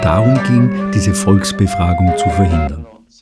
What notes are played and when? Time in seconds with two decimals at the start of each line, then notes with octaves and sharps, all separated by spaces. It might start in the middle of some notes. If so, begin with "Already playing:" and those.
Already playing: F#3 E5
0.35 G3 D5
0.57 C#5
0.78 D5
1.65 F5
2.07 G#3
2.29 G3
2.50 F#3 F5